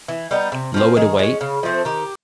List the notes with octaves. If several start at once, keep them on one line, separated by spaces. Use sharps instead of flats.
E3
G3 B3 D#4
C3
F3 A3 C4
D#3 G#4
G#3 C#4
C#3
F3 A3 C4
D#3 G4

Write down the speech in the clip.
lower the weight,